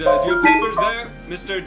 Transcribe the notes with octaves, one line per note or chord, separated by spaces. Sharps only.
C5 C#5 E5 F5 C6
F4 F6
D#4 E4 A5 B6 D#7
G#4 C#6
D#5 E5 C6 D6